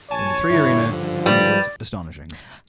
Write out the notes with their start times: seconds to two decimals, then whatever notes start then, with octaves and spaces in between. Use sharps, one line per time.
0.11 A#1 C#5 G#5 A5
0.50 G2 D3 E4
0.92 F3
1.26 G3 B4